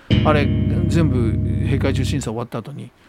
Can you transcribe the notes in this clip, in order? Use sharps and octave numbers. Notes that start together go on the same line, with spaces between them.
C#2 G2 A#2 D#3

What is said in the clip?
あれ全部閉会中審査終わった後に